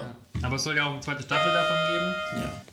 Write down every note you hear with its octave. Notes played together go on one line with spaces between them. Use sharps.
D#5 F5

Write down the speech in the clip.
Ja. Aber es soll ja auch eine zweite Staffel davon geben. Ja.